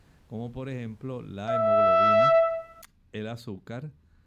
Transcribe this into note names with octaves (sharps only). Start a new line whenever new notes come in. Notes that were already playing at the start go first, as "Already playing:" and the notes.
E5